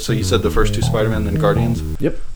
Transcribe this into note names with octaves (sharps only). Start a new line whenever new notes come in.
C3
F#2
D#2
G#2
D#1
A#2
E2
D#3
E1
D#2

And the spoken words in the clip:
So you said the first two Spider-Man, then Guardians. Yep.